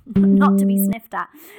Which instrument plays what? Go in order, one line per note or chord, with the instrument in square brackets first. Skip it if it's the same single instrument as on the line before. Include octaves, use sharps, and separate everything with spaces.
[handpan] G3